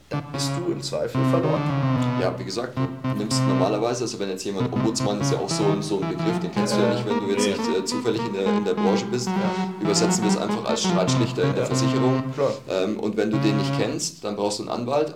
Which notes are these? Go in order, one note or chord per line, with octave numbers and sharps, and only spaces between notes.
D3
C#3
C3
D#3
D3
C#3
C3
B2
C3
C3
C3
B2
B2
C3
C3
C#3
E3
D#3
E3
E3
F3
G#3
G#3
A3
A#3
B3
A3
A#3
B3
A#3
G#3
G#3
G3
F#3
G3
F#3
E3
F3
F#3
F#3
G3
G#3
A3
F#3
F3
C3
B2
C#3
C3
C#3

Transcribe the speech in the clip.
Da bist du im Zweifel verloren. Ja, wie gesagt, du nimmst normalerweise, also wenn jetzt jemand Ombudsmann ist ja auch so ein, so ein Begriff, den kennst ja, du ja nicht, wenn du jetzt nee. nicht äh, zufällig in der, in der Branche bist. Ja. Übersetzen wir es einfach als Streitschlichter in ja. der Versicherung. Ähm, und wenn du den nicht kennst, dann brauchst du einen Anwalt.